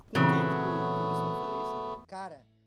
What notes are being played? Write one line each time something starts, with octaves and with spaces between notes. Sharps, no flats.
A#2 C#3 E3 F#3 A3 B3 C4